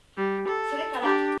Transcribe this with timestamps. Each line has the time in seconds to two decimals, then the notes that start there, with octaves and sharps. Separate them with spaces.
0.17 G3
0.48 A4
1.02 D4 G4